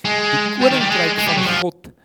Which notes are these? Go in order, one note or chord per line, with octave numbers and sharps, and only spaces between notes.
G#3
G3
D#3
G3
G#3
G#3
G3
F#3
F3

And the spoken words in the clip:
"Die koninkryk van God